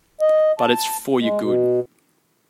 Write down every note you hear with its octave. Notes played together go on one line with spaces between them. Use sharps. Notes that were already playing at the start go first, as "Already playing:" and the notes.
D#5
A5
G#3
B2